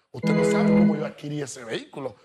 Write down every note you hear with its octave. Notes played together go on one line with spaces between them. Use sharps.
E3 G#3 B4 C7